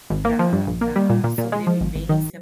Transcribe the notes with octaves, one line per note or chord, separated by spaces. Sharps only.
G#1
A#3
F3
G2
A#1
A#3
G3
A#2
A#2
A#2
G#3
F3
G#1
G#1
D#3